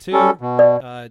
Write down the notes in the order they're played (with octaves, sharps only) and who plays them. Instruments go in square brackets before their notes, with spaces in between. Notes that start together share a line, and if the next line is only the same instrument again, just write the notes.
[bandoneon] G3 C#4 A4
B2
[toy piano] D5